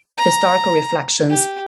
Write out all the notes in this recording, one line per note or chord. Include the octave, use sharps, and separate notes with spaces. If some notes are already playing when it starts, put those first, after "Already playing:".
A#5
G4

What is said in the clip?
historical reflections,